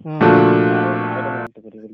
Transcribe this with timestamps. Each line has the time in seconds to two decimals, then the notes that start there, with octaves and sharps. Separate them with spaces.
0.21 A#2 F3 A3 D4 F#4